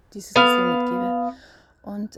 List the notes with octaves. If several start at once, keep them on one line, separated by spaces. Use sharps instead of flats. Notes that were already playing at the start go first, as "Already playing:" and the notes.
B3 F5